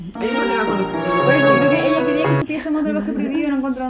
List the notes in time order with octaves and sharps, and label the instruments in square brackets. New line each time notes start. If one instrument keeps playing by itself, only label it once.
[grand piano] A#3 [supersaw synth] A#4
[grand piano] G3
A#1
[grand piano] E3 [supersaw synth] C#5
[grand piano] C#3
E1
E4
B3
C#3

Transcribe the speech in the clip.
Hay un problema con los castigos. Por eso yo creo que ella quería que supiésemos del bosque prohibido y no encontró